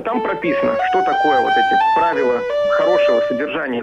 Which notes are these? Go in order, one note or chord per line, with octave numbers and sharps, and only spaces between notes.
A4
C#5
F#5
G5
G5
A5
B4
D5